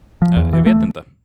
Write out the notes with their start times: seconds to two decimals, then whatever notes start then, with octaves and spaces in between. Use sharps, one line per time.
0.22 F3
0.37 E2
0.53 E3
0.66 A3